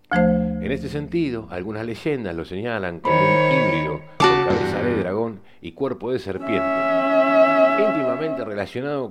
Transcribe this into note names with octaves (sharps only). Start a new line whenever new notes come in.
D2 F3 A3 C5
D#3 C5 C#5 B5
C#3 F#4 A5 D6
E2 G2
C#4 E5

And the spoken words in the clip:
En este sentido, algunas leyendas lo señalan como un híbrido con cabeza de dragón y cuerpo de serpiente, íntimamente relacionado